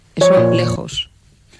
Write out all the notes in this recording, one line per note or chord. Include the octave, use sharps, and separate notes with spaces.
F3 C#5
A#2
A#2